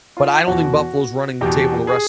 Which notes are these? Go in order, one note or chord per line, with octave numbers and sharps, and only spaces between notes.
F4
E2 B2 F#4
E2 B2 G4
G#4